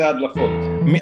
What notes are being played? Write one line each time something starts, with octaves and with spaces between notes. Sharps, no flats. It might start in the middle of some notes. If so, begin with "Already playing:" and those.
E2 A4 A#5
E3